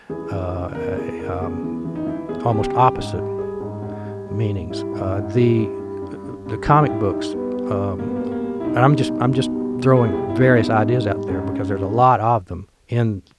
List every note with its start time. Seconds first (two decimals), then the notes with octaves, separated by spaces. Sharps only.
0.09 E3 G#4
0.32 E3
0.53 C#3
0.75 E2 A#4
0.97 E3 G#4
1.19 C#3 A#4
1.41 E2 G#4
1.63 E3
1.85 E3
1.95 D#4
2.06 E3 E4
2.29 E2 G#4
2.51 C#3 G4
2.72 G3
2.95 G#2
3.16 G3
3.38 G3 G#4
3.60 G#2
3.82 G#2
4.05 G3
4.26 G3
4.48 G#2
4.70 G3 E4
4.92 G#2
5.14 G#2
5.35 G3
5.58 G2
5.80 G3
6.02 G2
6.23 G2
6.46 G2
6.67 G2 D#4
6.78 G4
6.89 G3 E4
7.11 G3 D#4
7.33 G3 B3
7.55 G3
7.77 G2
7.99 B2 A#3
8.07 B3
8.16 G3 A#3
8.31 A#3
8.43 G3
8.60 E4
8.65 B2 D#4
8.87 G3
9.09 B2
9.31 B2
9.52 G3
9.75 B2
9.96 G3 G#4
10.06 E4
10.13 G4
10.18 B2
10.29 E4
10.40 B2
10.46 D#4
10.54 E4
10.62 G3 D#4
10.83 G#2
11.06 G3
11.28 G#2 C#4
11.50 G#2
11.72 G3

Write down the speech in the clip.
uh, um, almost opposite meanings. Uh, the, the comic books, um, and I'm just, I'm just throwing various ideas out there because there's a lot of them in